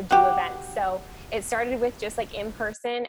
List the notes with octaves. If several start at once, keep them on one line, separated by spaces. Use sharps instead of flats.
F#4 G4